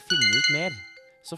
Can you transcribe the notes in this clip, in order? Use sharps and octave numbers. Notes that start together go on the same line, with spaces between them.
F#6
C7
F#6
C7